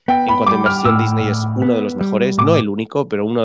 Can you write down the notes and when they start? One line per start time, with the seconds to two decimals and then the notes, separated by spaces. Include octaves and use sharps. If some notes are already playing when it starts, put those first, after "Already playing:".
0.08 B3 G5
0.29 B5
0.46 G3 D6
0.66 F6
0.85 A2 E6
1.23 A2
1.62 B3
2.01 G3
2.38 A2 D6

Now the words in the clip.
en cuanto a inversión, Disney es uno de los mejores, no el único, pero uno